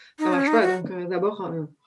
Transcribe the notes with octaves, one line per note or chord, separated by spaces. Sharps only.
D#4
C#4
D#4
F#4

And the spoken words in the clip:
ça marche pas. Donc euh, d'abord, euh,